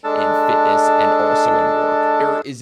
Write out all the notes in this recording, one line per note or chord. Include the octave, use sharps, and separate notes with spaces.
G#3 D4 A4 A5